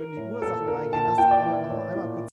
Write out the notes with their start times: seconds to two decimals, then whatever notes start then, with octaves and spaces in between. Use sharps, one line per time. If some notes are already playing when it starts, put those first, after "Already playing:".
Already playing: A#4
0.17 A2
0.41 A#2 A4
0.68 A#2 A#4
0.93 A#2 A5
1.05 A5
1.18 A#2 G5
1.31 D5
1.44 E3
1.70 A2
1.95 A#2